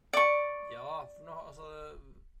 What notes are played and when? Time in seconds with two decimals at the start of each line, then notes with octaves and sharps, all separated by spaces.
0.13 D5 C#6